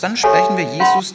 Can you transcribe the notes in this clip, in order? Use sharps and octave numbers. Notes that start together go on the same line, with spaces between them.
F#4 G4 A4 C#5 E5 G#5
C#4 F5 F#5 B5 C6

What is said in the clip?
dann sprechen wir Jesus